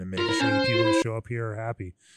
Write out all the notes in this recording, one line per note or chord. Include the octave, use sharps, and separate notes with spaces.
F4 A#4
E4 A#4
C#4 C5
C#4
F4
E4